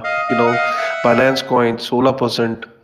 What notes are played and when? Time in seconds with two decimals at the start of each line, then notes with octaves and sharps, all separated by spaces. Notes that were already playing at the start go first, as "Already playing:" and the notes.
0.04 D#5 F5
0.28 D#5 F5
0.46 F#5
0.52 D#5 F5
0.77 E5 F#5